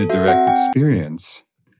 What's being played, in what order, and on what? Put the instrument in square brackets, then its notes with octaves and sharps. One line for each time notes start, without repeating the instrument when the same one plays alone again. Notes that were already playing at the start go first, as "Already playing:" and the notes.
Already playing: [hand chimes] A4
F#4 E5
C4 F#5
C4 G5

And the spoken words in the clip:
the direct experience